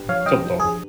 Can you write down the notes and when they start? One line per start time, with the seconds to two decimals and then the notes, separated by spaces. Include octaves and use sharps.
0.09 F3 C#5 F5
0.26 F3 D#5 G5
0.43 F3
0.60 F3 G#4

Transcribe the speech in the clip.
ちょっと、